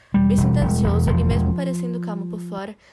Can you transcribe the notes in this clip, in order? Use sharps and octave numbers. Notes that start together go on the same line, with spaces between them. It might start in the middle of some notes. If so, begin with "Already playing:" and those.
E1 G3
E1
E1
E1
E1 F3
E1